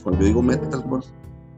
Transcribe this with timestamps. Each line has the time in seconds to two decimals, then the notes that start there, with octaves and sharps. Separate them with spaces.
0.12 E2
0.48 D#3 A3
0.85 C3